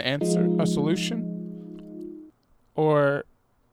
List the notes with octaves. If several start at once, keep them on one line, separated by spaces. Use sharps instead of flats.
F3 G#3 D#4 F4